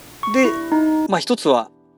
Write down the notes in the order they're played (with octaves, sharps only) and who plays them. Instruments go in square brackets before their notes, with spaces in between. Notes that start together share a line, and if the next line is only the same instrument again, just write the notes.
[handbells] C#6
E4
D#4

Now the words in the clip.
でまあ一つは